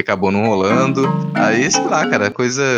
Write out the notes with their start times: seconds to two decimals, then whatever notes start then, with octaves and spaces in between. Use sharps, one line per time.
0.46 E5
0.70 F3 G#3 C4 C#4 E4
1.03 D3 F3 G3 A#5
1.35 G#3 B3 D#4 F5 G5
1.74 C#4 A4 C5 G5 G#5 B5
2.02 B3 G#4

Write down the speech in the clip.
acabou não rolando. Aí, sei lá, cara, coisa.